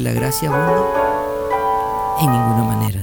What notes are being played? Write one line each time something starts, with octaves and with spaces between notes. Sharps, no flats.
A4
G#4 B4 C#5 F#5
C#4 F#4 G#4 A4
A3 D4 C#5 F5
F5 G5 A5 B5
D#5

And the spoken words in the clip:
la gracia abunde? En ninguna manera,